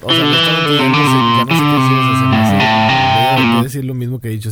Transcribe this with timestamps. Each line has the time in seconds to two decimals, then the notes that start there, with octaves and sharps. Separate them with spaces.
0.10 E3
0.22 D3
0.33 E3
0.66 D3
0.79 C3
0.93 D3
1.07 C3
1.21 A#2
1.51 E3
1.59 D3
1.77 C3
2.32 A2
2.49 G2
2.60 A2
2.89 C3
3.38 C3
3.44 A#2